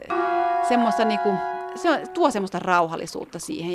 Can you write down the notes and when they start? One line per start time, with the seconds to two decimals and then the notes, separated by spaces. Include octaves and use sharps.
0.10 F4 F#4 F5 G#5 B5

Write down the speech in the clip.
semmoista niinku, se on, tuo semmoista rauhallisuutta siihen.